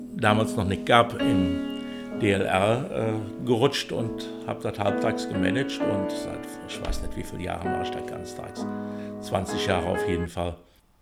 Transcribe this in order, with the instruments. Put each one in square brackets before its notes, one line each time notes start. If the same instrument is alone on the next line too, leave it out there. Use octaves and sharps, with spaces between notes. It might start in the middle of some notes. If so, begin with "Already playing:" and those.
Already playing: [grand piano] E2 B2 G#3
E2 B2 G#3
[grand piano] E2 B2 G#3 [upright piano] C#4
[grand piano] E2 B2 G#3
B2 A3 E4
B2 A3 E4
[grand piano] B2 A3 E4 [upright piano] B3
[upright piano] C#4
[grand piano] B2 A3 E4 [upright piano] D4
[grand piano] G#2 G#3 B3
[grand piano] G#2 G#3 B3 [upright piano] F#4
[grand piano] G#2 G#3 B3
[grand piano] G#2 G#3 B3 [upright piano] G#4
[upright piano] G#4